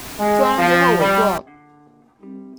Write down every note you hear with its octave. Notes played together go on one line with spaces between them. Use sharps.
G#3
F3
G3